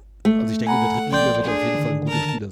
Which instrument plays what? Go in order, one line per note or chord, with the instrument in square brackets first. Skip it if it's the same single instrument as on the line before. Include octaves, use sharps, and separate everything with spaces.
[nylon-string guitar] A3
[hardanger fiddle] F#5 [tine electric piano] G#5 A#5 B5
[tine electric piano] A#1 C6 G6 [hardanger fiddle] D5 G5
[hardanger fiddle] D4 G#4
[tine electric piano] D3 D#3
[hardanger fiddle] A#4 A5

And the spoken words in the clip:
also ich denke, in der dritten Liga wird er auf jeden Fall ein guter Spieler